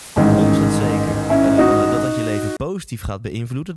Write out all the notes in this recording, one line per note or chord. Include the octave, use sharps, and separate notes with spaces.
A1 G#2 D#3 C#4
C#4 E4
D#4 F#4